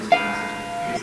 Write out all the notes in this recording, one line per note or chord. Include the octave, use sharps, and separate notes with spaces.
B4 F5